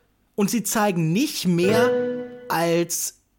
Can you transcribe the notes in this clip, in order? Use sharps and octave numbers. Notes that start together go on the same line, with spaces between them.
B3
D#3
B3